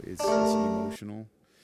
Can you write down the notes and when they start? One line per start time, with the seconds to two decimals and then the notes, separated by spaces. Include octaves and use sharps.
0.20 D4
0.24 G4
0.28 A3
0.32 A#4